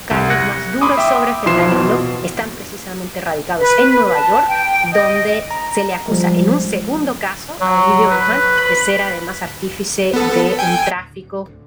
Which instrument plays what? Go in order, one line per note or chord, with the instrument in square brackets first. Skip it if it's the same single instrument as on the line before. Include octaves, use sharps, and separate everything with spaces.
[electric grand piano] C2
F#6 G#6 A#6 C#7
B5 C6 D6 D#6
E5 G5 D6 D#6
B1 E3 F3 C6 C7 E7
B2
[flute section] B4
A5
G5
D#5
[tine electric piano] A#5
F3 G3 G#3
[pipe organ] F#3
B4
B5
[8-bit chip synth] B3 A4
G5 G#5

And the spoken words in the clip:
cargos más duros sobre fentanilo están precisamente radicados en Nueva York, donde se le acusa en un segundo caso a Ovidio Guzmán de ser además artífice de un tráfico